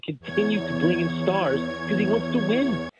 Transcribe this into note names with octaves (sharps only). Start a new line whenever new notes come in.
E2 C#5 G#6